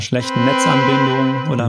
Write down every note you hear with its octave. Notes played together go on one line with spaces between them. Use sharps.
C4 B4